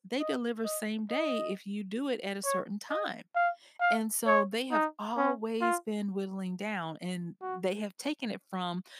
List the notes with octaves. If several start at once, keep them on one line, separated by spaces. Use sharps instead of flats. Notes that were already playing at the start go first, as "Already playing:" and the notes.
D#5
D#5
D#5
C#5
D#5
F5
F5
C#5
D#4
C#4
F4
F#4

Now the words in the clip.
they deliver same day if you do it at a certain time. And so they have always been whittling down and they have taken it from